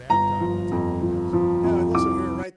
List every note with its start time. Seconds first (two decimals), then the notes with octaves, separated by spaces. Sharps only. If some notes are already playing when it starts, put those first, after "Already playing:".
0.10 G1 A#5
0.40 F3
0.72 F2
1.02 F3
1.33 F3
1.64 F2
1.95 C2 D6